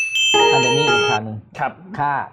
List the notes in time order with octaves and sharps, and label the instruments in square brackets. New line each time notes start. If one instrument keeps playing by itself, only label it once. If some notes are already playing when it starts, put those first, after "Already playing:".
Already playing: [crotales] E7
G7
[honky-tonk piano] G#4
[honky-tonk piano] A#4 [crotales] A#6
[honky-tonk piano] A#4 [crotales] E7
[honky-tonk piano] G#4 [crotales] F6